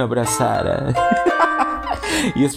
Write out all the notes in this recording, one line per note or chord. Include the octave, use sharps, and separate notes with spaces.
D#4 A4 C6
F6
F4 C5 F5
D#4 D5 D6 G6
C#4
G#4 A5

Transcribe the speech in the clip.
abrazara. y es